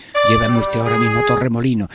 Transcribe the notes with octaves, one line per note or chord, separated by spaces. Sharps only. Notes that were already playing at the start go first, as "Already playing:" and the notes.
D5
G3
G#4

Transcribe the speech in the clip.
llévame usted ahora mismo a Torremolino.